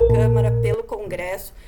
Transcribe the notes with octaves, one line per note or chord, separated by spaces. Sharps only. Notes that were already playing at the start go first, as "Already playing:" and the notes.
Already playing: A#1 A#4
A#2